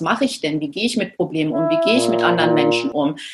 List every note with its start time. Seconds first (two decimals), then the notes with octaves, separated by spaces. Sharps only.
1.52 E4
1.94 A#2
2.37 A#2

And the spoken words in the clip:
mache ich denn? Wie gehe ich mit Problemen um? Wie gehe ich mit anderen Menschen um?